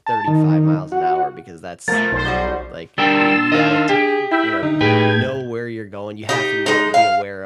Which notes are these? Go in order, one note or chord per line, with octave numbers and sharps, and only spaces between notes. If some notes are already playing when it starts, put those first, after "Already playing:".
A5
D#3
F#4
B2 F3 A3 A#4 A6
B1 C5
F3 G3 F#4
G3 D4 A#4 G5 A5 C6 E6
D#3 D#5 F5
G4 G#4
E4 E5 G5 B5
D3 D#4
A2 G4 G#4 B4 G5 G#6
D#4 G4
G#3 D#4
F5